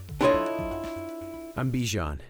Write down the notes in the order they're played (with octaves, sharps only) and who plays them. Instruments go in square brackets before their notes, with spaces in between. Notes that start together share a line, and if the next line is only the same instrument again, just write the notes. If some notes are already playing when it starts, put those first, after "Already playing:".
[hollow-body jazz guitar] D4 E4 F4 A4 C#5 D#5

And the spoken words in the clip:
I'm Bijan.